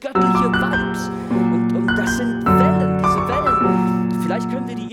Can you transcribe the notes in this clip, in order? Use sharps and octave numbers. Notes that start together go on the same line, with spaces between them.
A#2 F#3 E6
D6
F#6
G6
A#2 F#3
F#6
G6
F#2 D3 F#3 E6
D6
C#6
D6
E6
A#2 F#3